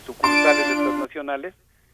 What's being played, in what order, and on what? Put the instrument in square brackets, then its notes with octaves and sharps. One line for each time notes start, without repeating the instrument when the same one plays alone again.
[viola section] D4 F4 [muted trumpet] A5 [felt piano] C6 [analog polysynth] D7